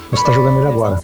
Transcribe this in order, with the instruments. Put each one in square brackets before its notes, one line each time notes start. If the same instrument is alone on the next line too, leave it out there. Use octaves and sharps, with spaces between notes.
[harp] C#5
B5
B4
D5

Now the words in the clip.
Você tá jogando ele agora.